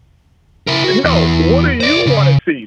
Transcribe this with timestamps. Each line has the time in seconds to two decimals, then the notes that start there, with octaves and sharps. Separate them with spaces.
0.67 E4 A#4
0.84 F#4
1.05 E2
1.80 C5 D5
2.06 C#3